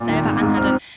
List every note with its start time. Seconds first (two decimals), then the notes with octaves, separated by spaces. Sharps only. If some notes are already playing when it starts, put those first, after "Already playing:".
Already playing: A#2
0.09 D#3
0.25 G#2
0.41 G#2
0.57 C4 F6